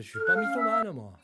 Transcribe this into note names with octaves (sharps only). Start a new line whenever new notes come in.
A4 F6
F#6
F5 F6
C#4
E5 E6